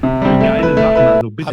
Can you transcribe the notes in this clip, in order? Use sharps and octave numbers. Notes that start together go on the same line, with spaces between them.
C3
G3 C4
A3
E4 B4
A3
E4 B4